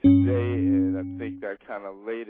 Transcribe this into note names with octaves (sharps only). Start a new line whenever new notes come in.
G2 C#4